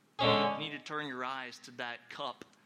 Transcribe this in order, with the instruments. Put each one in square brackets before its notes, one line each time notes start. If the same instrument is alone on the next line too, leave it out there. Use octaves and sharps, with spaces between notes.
[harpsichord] D3 G#3 C#4 G#4